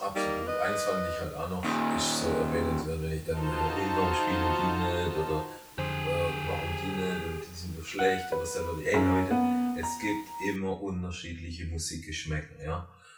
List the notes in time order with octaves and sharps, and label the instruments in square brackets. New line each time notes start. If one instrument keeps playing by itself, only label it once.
[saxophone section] G3 A#3 D#4
B4 D#5
[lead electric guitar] A#2 D#3
[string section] D#4 F4 F#4 A4 C5 A5
[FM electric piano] F2 D3 C5 [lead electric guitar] G4 G#4
[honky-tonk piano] F#5
B4
F#2
B3
A#5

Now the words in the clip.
Absolut. Eins fand ich halt auch noch, ist so erwähnenswert, wenn ich dann immer höre, warum spielen die nicht oder äh, warum die nicht und die sind so schlecht oder so. Ey Leute, es gibt immer unterschiedliche Musikgeschmäcker, ja.